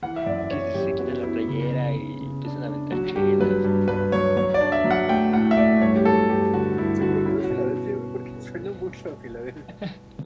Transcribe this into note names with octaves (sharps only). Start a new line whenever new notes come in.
E3 F#5
E5
F#2 D5
F#2 C#5
F#2 G4
B3 F#4
B3 E4
C#3
C#3
C#3
C#3
D4
D4
F#3 F#4
F#4
G2 G4
F#3 B4
G2
G2 B4
F#3 C#5
F#3 C#5
D5
D4
E5
F#3
F#5
A3 G5
A2 F#5
E5
A3 D5
G2 C#5
G4
F#3 A4
G2 G4
D3 F#4
G2 E4
D3 F#4
C#4 E4
F#4
B2